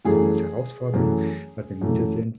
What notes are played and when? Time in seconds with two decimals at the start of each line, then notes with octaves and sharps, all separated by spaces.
0.05 F#2 E3 A3 G#4
0.93 F#2 E3 A3
1.81 F#2 E3 A3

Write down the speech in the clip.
besonders herausfordern, weil wir müde sind,